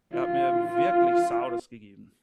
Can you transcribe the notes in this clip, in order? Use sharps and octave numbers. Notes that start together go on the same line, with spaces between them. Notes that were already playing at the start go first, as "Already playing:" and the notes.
F4
F4